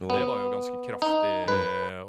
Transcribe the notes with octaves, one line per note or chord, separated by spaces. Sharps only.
B3
D#4
B4